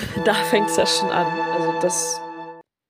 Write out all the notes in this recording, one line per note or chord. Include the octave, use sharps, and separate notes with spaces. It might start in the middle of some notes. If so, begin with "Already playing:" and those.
E3 A5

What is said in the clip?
da fängt es ja schon an. Also, dass,